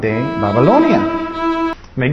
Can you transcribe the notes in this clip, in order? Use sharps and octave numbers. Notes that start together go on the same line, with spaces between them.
E4
E4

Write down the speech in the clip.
de Babilonia. Me